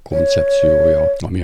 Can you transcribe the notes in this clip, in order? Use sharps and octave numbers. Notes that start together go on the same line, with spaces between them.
C#5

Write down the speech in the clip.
koncepciója, ami